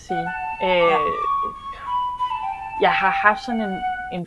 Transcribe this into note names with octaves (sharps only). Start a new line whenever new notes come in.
F#5
A5
D6
C#6
D6
C#6
C#6
B5
B5
A5
G5
A5
A5
G5
F#5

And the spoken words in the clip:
sige. Øh, Ja. Jeg har haft sådan en, en